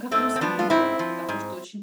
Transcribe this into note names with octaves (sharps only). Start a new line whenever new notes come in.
G#2 A3 C4
C4
F3 B3 D4
F4
G#2 C4 E4
F3
G#2